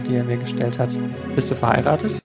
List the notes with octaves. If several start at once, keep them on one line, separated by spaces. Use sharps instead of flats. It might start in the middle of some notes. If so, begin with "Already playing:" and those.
Already playing: B2 G#3 B3 G#4
F2 C#3 G#3 C#4 F#4
F4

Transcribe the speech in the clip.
die er mir gestellt hat, bist du verheiratet?